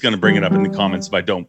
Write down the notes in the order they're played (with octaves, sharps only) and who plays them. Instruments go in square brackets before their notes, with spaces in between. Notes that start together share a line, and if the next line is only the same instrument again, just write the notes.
[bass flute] E3 [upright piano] G3
[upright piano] G3
[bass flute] G3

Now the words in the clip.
going to bring it up in the comments if I don't.